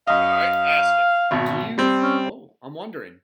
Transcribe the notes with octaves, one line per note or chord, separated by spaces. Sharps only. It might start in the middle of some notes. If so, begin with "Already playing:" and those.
F#2 D#5 F5
G#1 B2
G3 C4
C#4